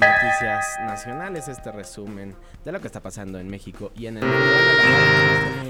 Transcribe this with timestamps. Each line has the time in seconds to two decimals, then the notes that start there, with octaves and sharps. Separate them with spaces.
0.02 D#5 G5 G#6 A6 B6
4.22 A2 C3 A#4
4.83 G#1 C3 E7